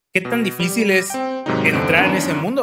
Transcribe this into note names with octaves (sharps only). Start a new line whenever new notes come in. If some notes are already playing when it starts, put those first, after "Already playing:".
B2
G3
C4 G5
G#2 C3 D#3 F#3 G#3 D#4
E2 G2 D3 C4 D#4 D7
F#2 D#3 E3 B3 C#4 D4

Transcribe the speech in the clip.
¿Qué tan difícil es entrar en ese mundo?